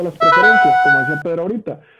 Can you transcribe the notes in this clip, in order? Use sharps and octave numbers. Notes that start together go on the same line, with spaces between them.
E5
B4
F#5